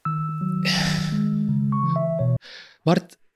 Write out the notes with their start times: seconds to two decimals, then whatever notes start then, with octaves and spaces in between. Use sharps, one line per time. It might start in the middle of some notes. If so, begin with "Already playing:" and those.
0.05 D#3 E6
0.41 F#3
0.77 D#3
1.12 G#3
1.49 C#3
1.72 C#6
1.83 E3
1.96 E5
2.19 B2 C#5